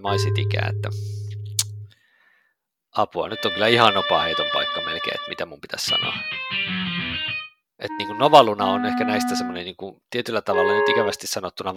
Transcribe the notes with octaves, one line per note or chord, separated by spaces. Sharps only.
G#2 G4
D5 A6
D5
A3
D#5
C5
G3
F#2
F3
E2
D#4
D#5
D#4
B3
G#4 C#5 A#5 C6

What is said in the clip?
maisitikään, että apua. Nyt on kyllä ihan nopea heiton paikka melkein, että mitä mun pitäisi sanoa. Että niin kuin Novaluna on ehkä näistä semmoinen niin kuin tietyllä tavalla nyt ikävästi sanottuna